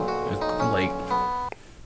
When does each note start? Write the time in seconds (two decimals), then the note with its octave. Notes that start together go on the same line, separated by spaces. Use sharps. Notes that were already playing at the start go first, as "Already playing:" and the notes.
Already playing: B1 A#2 F#3
0.08 F#4
0.42 D#4
0.60 C#4
1.11 B3